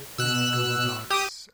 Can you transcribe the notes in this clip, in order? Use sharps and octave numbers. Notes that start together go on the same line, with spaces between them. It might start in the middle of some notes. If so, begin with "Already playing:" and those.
B2 E6 F#6
G4 D#6